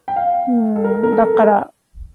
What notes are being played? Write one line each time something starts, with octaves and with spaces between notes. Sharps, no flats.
G5
F5
A4
A#4
A4
A#4
A4
A#4